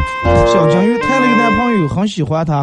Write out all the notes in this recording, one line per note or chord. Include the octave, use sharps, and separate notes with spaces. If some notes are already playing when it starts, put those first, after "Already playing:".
Already playing: C5
A#2
A#4
D3 C5